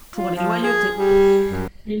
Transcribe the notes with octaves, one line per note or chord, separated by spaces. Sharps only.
F4
F3
G#4
G3
F#2